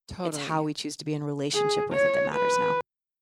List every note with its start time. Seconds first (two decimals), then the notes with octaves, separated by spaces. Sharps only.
1.54 G#4
1.92 C#5
2.34 B4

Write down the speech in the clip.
totally. It's how we choose to be in relationship with it that matters now.